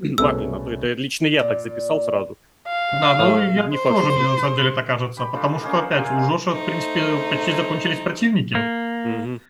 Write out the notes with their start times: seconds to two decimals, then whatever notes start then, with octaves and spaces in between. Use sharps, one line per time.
0.18 C2 B2 A3 B3 C#4 G#4 E6
1.39 A#2
2.67 F5
3.73 C5
5.17 G4 B5
5.34 F3 A3 D4
5.61 A#3 C#4 D#4 C5
5.95 F4 G4 E5 G#5
6.16 D#4
6.51 A3 D#4 C5
8.55 A#3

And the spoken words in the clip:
Маклина, а то это лично я так записал сразу. Да, ну а, я не тоже, мне на самом деле так кажется, потому что опять у Жоша, в принципе, почти закончились противники. Угу.